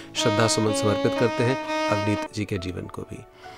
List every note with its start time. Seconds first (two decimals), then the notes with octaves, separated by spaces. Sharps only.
0.17 D#4
0.67 C#4
1.16 D#4
1.66 D#4